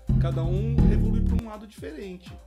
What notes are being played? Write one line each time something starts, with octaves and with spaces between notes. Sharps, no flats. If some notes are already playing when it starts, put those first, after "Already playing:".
C3
C#2
D1